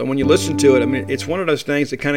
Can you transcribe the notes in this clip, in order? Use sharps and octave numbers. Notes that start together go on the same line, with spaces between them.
G2 D4